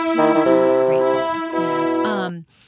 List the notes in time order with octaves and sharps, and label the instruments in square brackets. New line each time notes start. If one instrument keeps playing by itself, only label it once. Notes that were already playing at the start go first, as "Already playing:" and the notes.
Already playing: [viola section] E4
[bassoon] D#3
D#3
C3
[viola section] E4
[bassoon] B2 [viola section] E4